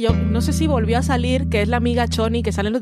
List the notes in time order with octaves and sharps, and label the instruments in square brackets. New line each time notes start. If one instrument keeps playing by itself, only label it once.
[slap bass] E2 G3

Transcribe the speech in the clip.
yo no sé si volvió a salir, que es la amiga Choni, que sale en los